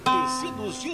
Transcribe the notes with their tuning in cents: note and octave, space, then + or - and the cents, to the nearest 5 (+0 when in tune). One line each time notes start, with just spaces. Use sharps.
C4 -30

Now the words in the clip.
tecidos de